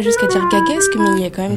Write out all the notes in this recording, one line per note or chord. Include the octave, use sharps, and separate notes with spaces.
A#4
B4
F#4
F4
E4
G4
E4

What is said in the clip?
jusqu'à dire gaguesque, mais il y a quand même mm.